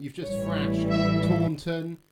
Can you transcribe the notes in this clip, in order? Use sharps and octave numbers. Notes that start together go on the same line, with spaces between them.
A1 A2 E3 G3 C#5
E5